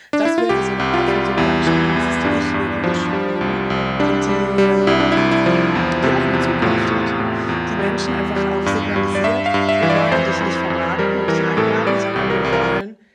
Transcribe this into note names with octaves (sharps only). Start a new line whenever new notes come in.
D4
E4
F4
C2 G4
C2
F4
G3
E2 E4
E3
E2
G2 D4
G2
F3
G3
C2
C2
G3 D4
G3
G3
C2 E4
D4
E4
C2
E4
F3
E2
C3
E2
A2 F4
A2
A2
E2
G3
E2
G3
G2
G2
D5
G2 E5
F5
G2
E5
E3
D5
F2 C5
F2
F2
G3 A#4
E3 A#4
A2 A4
G3 D5
C2
A#4
C2
A#4
A#4